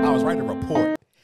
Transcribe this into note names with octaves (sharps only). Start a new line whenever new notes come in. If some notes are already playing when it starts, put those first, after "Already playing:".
Already playing: A3 A#3 C4
D#4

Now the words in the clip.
I was writing a report,